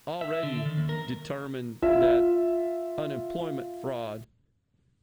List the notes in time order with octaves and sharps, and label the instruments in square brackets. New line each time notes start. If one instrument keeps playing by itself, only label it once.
[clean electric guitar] E5
D3
D#3
D#2
A#4
[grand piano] F4 E5